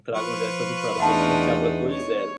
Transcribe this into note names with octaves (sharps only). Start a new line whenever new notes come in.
F3 F4 B4 C#6
E2 A3 D4 D#4 E5 F#5 A5
C#5